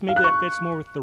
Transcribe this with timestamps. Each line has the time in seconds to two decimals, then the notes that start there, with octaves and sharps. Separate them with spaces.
0.09 F5
0.16 F#6
0.24 C#6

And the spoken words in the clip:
maybe that fits more with the